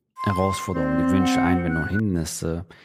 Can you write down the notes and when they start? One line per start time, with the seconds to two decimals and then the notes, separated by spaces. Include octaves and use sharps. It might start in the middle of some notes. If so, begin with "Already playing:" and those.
0.17 C6
0.74 C4 D5
1.18 F#5
1.70 F#6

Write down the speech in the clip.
Herausforderungen, die Wünsche, Einwendungen, Hindernisse